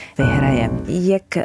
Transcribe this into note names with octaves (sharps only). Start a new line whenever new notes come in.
F1 B1 F#6 D7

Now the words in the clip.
vyhraje. Jak